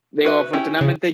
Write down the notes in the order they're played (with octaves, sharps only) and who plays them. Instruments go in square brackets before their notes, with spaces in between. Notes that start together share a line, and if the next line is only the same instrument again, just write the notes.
[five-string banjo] F#4 B4 E5
C#4 E4 G4
[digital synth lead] C#3